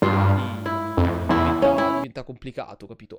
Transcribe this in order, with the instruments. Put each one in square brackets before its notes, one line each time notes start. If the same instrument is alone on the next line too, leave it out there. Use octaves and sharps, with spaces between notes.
[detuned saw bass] G2 [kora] F4
[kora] E4
[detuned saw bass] F2
[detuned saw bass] E2 [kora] E4
[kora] C#4
E4